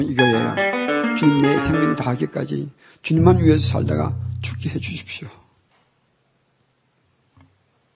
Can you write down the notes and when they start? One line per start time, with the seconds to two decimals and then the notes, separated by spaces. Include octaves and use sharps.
0.19 G#5
0.33 D#2
0.57 G3
0.73 B3
0.88 D3
1.04 A#3
1.23 A#4
1.44 G#4
1.57 C#3
1.74 D3
3.19 F#2 B2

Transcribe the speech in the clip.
이거예요. 주님 내 생명 다하기까지 주님만 위해서 살다가 죽게 해 주십시오.